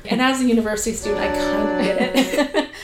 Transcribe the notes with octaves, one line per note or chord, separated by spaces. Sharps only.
F#3 D4 D5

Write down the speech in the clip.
And as a university student, I kind of get it.